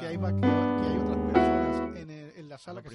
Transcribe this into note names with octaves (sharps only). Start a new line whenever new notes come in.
G2
B3 D4
D#2 G#3
B3 E4 F#4